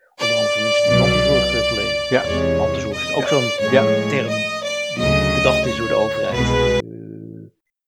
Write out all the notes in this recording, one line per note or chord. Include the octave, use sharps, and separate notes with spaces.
D5
C2 B2 F#3
E2 C3 E3 G#3 C#5
D#5
D5
A2 F3 G#3 C#5
D#5
D5
D2 C#3 F#3 D#5
C#5
C2 B2 G#3 B4